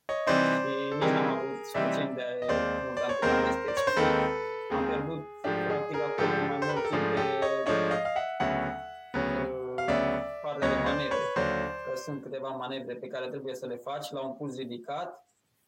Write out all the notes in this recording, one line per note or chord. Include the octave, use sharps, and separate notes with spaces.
C#5 D#5
C3 E3 G3 C4 D#4 C5 D5
A4
C3 E3 G3 C4 D#4 G#4 A#4
C3 E3 G3 C4 D#4 D5 E5
D#5
D#2 D#3 G#3 C4 C5 D5
D5
C#5
D#2 D#3 G#3 C4 A#4 C5
D5
C#5
C5
D#2 D#3 G#3 C4 A4 B4
D#2 D#3 G#3 C4 G#4
G#2 F3 A3 D4 G4
G#4
G#4 A#4
G#2 F3 A3 D4 G4 A4
C5
B4
A#4
A4
G#2 F3 A3 D4 G#4
G4 A4
C#5 D#5
G#2 F3 A3 D4 C#5 D#5
D#5 F5
F5
E5 F#5
D2 C#3 F#3 B3 E5 F#5
D2 C#3 F#3 B3
F5
D2 C#3 F#3 B3 D5 E5
D2 C#3 F#3 B3 C#5 D#5
C5 D5
B4 C#5
D#2 D3 F#3 C5 D5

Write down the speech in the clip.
și nici n-am avut suficient de mult antrenament specific. Am pierdut practic acolo mai mult timp pe uh, partea de manevre, că sunt câteva manevre pe care trebuie să le faci la un puls ridicat